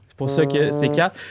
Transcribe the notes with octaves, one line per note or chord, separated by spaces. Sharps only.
C#3
D3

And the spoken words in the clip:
C'est pour ça que c'est quatre.